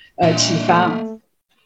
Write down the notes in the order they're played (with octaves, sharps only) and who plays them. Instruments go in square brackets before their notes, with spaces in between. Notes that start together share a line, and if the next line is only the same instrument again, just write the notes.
[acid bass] A#2 [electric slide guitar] A#3 D#5 E5 [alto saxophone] D4
[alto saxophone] A3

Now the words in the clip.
呃启发，